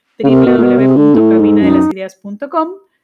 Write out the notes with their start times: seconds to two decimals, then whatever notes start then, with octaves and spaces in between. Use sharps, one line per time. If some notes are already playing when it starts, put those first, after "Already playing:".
0.24 C#3
0.29 C3 A#4
0.46 B2
0.58 A#2
0.63 B2
0.79 C3
0.87 G#4
0.96 D3 A4
1.14 A#2
1.18 A2
1.39 G#2
1.61 F#2 D#4